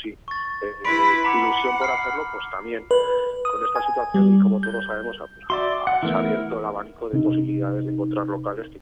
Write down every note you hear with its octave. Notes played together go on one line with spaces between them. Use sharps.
C#6 A6
E4 B4 B5 C6 D7
F#5 A#5 B5 D6
F6 C7
B4
D#6
G#5
G3
G6
F#4 D5 E5 C6
F#5
E3 A3 B3 E4 A#4
C3 D#4